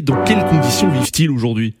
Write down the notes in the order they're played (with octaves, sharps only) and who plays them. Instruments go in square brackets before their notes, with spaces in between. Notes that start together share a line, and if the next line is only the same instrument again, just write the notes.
[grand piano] G2 F#3 B3 F#4 [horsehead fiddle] D4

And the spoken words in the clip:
Dans quelles conditions vivent-ils aujourd'hui?